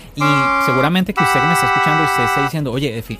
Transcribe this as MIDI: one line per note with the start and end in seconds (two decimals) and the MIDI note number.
0.21 0.87 61
0.21 0.87 84
0.21 0.87 86
1.17 2.47 67
1.17 2.47 78
1.17 2.47 83
1.17 2.47 88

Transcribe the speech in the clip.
y seguramente que usted que me está escuchando, usted está diciendo, oye,